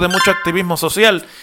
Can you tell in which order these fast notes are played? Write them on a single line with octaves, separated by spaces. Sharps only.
G6 F6 A6 C6